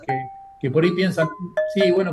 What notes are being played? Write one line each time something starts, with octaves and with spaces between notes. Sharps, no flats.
G5
G#4
F#4
D#5
D#5